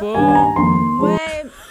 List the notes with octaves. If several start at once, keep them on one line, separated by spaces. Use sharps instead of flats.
G2 D#3 G3 C#4 G#5
G#5
A#5
F2 D#3 A#3 D#4 C6
F3 G#3 C4 D#4